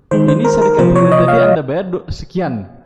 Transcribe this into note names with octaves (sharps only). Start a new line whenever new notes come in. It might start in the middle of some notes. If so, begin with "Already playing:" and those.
D#3 G#3 C5
C5
A#4
A#4
C3 F3 A#3 C5
C#5
D#5
F5